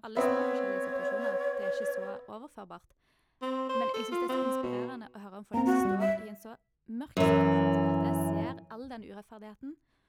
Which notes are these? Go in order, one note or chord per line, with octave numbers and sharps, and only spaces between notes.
B3 C4 C#5 E5
C4
C5
A4
F4
C4
B2
A#3 C4 A#5
F#4
G3
E5
F#2 E3